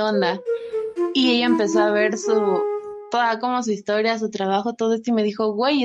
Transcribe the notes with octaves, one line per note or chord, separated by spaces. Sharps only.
C5
B4
A#4
A4
F4
E4
E4
F4
F#4
G#4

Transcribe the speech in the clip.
onda. Y ella empezó a ver su, toda como su historia, su trabajo, todo esto, y me dijo, güey,